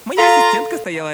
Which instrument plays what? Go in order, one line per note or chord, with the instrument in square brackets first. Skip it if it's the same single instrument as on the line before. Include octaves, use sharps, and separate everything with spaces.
[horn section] F4 A#5 [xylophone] A4 F5 B6